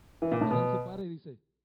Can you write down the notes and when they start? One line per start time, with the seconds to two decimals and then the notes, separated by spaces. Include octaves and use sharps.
0.22 E3
0.31 A#2
0.41 A2
0.51 B2